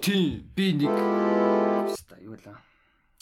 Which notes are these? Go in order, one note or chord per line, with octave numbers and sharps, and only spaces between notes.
G#3 B3 E4 F4 G4 A4